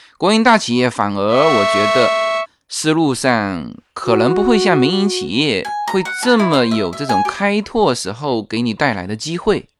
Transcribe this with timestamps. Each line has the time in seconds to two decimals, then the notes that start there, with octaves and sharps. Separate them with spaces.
1.33 E5 C#6
4.05 F#4
5.65 G#5
5.88 A#5
6.05 F#5
6.23 A5
6.39 E4
6.53 C5
6.71 E5
6.93 E5
7.09 G#5
7.25 G4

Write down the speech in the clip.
国营大企业反而我觉得思路上可能不会像民营企业会这么有这种开拓时候给你带来的机会。